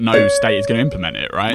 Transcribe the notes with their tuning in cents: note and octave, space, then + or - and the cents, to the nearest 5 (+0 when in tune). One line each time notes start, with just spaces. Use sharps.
C#5 +25